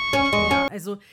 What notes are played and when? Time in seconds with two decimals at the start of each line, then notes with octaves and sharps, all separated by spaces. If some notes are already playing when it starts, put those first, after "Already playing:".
Already playing: C#6
0.13 C#4
0.33 G#3
0.51 C#4